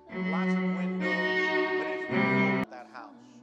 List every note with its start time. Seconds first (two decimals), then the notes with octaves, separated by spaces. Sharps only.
0.10 F#3
1.01 D#4 F#4
2.10 C3 G3